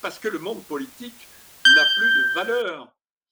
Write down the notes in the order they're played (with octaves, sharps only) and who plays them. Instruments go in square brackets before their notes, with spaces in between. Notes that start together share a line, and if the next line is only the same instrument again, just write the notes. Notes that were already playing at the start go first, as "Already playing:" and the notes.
[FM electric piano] G6